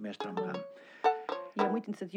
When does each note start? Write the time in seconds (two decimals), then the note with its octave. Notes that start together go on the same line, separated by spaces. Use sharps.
0.20 G#4
0.37 A4
0.54 C#5
1.04 A4 F#5
1.29 F3 C#5
1.59 D#3 B3 E4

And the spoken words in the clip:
mestre Amram. Uhum. E é muito interessante.